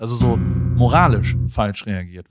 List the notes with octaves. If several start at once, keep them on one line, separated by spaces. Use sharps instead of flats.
B1 F2 G#2 F#3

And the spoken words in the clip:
Also so moralisch falsch reagiert.